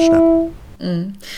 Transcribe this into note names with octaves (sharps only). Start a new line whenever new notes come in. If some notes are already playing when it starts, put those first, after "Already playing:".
Already playing: E4